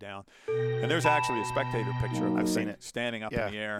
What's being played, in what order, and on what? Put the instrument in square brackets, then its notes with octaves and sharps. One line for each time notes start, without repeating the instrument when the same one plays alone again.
[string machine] B2 G5 A#6 [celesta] A4
[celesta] A5 B5 E7
[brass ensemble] F#3 A#3 D#4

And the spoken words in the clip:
down. And there's actually a spectator picture of I've seen it. standing up yeah, in the air.